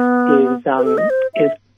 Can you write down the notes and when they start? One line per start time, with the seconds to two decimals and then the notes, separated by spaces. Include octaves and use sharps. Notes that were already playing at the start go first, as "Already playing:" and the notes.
Already playing: B3
0.78 B4
0.85 A4
0.98 D#5
1.10 C5
1.34 E5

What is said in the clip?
is um, is